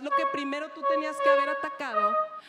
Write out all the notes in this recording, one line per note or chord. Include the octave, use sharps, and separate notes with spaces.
C#5
C#5
C#5
D#5